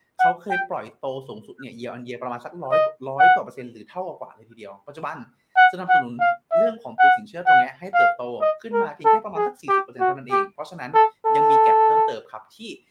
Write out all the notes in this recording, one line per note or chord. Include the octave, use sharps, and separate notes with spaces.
F#5
G5
D#5
F#5
F#5
F#5
F5
E5
F#5
F#5
F5
D#5
A#4
A4
G#4
G4
F#4
G4
A4
A4